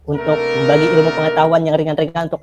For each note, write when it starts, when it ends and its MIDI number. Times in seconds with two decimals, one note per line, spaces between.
0.16 1.59 48
0.16 1.59 57
0.16 1.59 59
0.16 1.59 62
0.16 1.59 70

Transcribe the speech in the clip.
untuk membagi ilmu pengetahuan yang ringan-ringan untuk